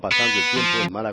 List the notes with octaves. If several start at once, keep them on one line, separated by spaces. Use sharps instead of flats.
B3
F3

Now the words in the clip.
pasando el tiempo en mala